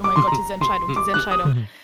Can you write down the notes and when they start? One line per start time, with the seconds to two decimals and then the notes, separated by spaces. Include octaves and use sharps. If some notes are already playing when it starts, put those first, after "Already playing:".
0.04 D6
0.16 C6
0.27 A#5
0.61 C6
0.96 D6
1.14 F#6
1.31 D#6